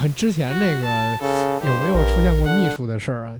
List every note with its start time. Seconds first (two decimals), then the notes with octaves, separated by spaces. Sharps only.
0.48 F#4
0.84 A5
1.21 C#3 A4
1.60 G2 G4 C5
1.95 A#1 A#4
2.46 D3 F#5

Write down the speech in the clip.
之前那个有没有出现过秘书的事儿啊？